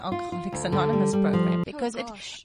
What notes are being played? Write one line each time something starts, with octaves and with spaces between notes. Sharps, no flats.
F4
F4
D2
D3
G3
G3
F3